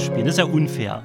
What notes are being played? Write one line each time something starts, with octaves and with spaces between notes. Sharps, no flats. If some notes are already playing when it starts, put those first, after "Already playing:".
Already playing: C#3 F3 C#5
C5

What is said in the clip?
spielen. Das ist ja unfair.